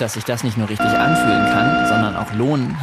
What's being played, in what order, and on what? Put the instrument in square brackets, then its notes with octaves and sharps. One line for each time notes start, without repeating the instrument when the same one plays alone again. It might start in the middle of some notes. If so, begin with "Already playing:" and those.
[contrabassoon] B1 [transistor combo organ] F5